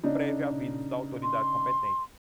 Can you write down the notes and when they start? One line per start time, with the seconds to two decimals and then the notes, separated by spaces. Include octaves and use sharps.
0.04 C#3 D4 D#4
1.23 C6